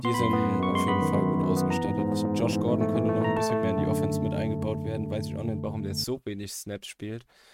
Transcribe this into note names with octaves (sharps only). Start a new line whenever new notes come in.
B3 C6
B5
F#2 C6
B3
F#2
F#2 C#6
G#3 C6
B3 B5
D#3
F#2
D#3
F#2
B3
E3 A#5
G#2
G#2
G#2
G#2
E3
G#2
A3
A3
E3
A3
A3 A#5
A3 A5
A3
F#2
D3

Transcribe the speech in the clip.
die sind auf jeden Fall gut ausgestattet. Josh Gordon könnte noch ein bisschen mehr in die Offense mit eingebaut werden. Weiß ich auch nicht, warum der so wenig Snaps spielt.